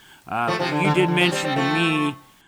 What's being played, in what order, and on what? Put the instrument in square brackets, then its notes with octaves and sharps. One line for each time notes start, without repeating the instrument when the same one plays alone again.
[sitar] F3 A3
C3 F3
D3
D3
D3
D3
C3 F3
G3 C4
G3 C4
F3 A3